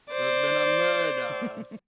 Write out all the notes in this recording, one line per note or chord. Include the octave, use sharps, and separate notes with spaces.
C5 D5